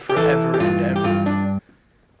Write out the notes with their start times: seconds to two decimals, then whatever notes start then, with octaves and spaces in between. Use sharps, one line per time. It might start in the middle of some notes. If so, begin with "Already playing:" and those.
0.09 G4
0.17 E3 A4
0.54 G4
0.60 G2 F4
0.96 G4
1.04 G2 F4
1.26 D4